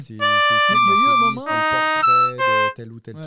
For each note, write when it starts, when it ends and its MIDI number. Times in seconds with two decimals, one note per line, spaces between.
0.22 0.70 74
0.74 1.30 86
1.48 2.00 63
2.03 2.27 88
2.39 2.67 72